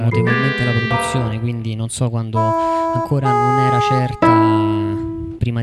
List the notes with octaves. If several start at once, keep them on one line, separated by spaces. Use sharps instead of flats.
F3 A4 B5 C7
G#3 A3 B3 G4 D6 G#6 A6
D#1 B4 F5 A#5 D6
E4
E4
G#4
E4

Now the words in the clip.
notevolmente la produzione, quindi non so quando ancora non era certa prima